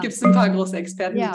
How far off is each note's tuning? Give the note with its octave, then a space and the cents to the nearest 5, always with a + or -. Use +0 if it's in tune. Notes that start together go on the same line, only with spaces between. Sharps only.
F#3 +15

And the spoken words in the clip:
gibt es ein paar große Experten, ja.